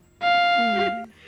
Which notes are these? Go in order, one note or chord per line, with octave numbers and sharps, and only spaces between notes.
F5